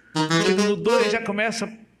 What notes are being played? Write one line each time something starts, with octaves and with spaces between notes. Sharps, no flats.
D#3
E3
G#3
F#3
G#3
A#3
G#3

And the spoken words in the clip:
chega no dois, já começa.